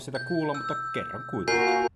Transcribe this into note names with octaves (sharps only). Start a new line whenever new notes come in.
G6
E6
A#3 F4 F#4 A#4 G#5 G6 C7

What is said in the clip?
sitä kuulla, mutta kerron kuitenkin.